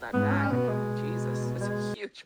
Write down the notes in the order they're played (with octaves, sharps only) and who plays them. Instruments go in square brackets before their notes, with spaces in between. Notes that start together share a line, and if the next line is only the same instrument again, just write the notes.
[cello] G#2 [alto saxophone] B3
[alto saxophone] C#4
[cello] B2 [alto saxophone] B3
[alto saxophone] G#3
[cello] B2
[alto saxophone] G#3